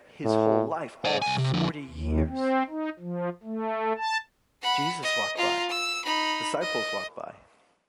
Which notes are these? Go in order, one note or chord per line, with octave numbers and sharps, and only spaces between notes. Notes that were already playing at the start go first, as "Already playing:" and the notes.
A2
C5 D#5
C2 G#5
C3
F2 D3
D#2
C4
D#4
F3
A3
A5
F#5 B5
D#5
F4 A#5
E6
D#4 B5
D#5